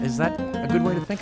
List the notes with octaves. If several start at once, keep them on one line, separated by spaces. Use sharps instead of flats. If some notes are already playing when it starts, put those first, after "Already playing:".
Already playing: A#3
D#4
C4
A#3
A#3
D#3